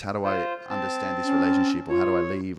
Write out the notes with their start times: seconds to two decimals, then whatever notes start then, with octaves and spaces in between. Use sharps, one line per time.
0.24 F4 C5
0.70 C4 A5
1.24 C#4
1.89 F4 C#5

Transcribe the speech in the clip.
How do I understand this relationship? Or how do I leave?